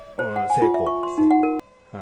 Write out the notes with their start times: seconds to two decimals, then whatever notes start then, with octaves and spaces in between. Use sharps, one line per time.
0.19 C5
0.36 F#5
0.50 G#5
0.62 F4
0.74 E5
0.87 C#6
1.03 C6
1.18 D#4
1.31 F#5
1.43 A#4